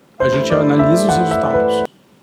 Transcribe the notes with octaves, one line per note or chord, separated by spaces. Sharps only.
G2 E3 A3 E4 C5
D5
E5
F#5
E5
B4